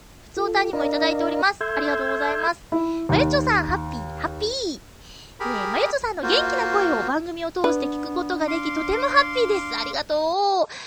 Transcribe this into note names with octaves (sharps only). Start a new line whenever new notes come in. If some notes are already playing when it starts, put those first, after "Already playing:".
F4 A4
D4 A#4 D5 D#5 F5 A#5
A4 E5 C6 E6 G6 G#6
E4
D#2
G4 G#4 A#4 B5
A#3 F4 F#4 C5
B3 D4 B4
F5 C6 D6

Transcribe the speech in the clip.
ふつおたにもいただいております。ありがとうございます。まゆちょさん、ハッピー、ハッピー。えー、まゆちょさんの元気な声を番組を通して聞くことができ、とてもハッピーです。ありがとう。